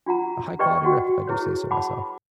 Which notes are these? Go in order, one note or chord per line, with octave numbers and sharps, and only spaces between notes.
D4 F4 F#5 A#5
G4 B4 D5 D#5 G5 C#6
F#4 F#5
E4 G#4 B4 C#5
F#5 A5 B5 D6